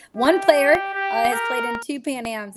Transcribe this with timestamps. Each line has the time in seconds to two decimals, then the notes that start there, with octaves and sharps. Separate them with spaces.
0.17 G4
0.94 G4
1.32 A#4